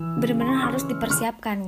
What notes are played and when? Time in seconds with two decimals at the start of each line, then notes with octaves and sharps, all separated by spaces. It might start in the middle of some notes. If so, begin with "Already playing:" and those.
Already playing: E3 E6
0.17 C#3
0.41 C6
0.49 C#6
0.56 E6
0.63 C#4 C#6 F6
1.10 C#3 C#6 F6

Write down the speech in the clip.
benar-benar harus dipersiapkan